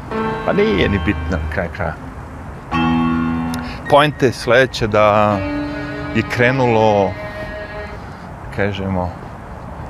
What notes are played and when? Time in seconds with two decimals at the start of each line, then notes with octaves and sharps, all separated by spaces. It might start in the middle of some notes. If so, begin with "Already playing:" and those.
0.11 D#3 A3 G5
0.70 D#2
2.72 E2 G#5 C#6 A#6 E7 G7
3.86 A#6
5.31 G#3 D4